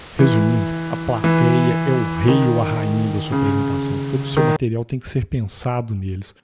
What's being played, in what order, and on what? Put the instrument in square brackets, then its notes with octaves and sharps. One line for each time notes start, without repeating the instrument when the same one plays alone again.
[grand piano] E3
E3
D#3
C#3
D#3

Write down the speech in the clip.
Resumindo, a plateia é o rei ou a rainha da sua apresentação. Todo o seu material tem que ser pensado neles.